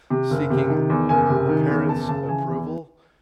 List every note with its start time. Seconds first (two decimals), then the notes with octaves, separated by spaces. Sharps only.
0.10 C3
0.30 F#1
0.50 C3
0.70 D#3
0.90 E2
1.09 F#1 G#5
1.29 C3
1.49 D#3
1.69 E2
1.89 F#1 A5
2.08 C#3 A5
2.29 E3 G#5
2.48 E2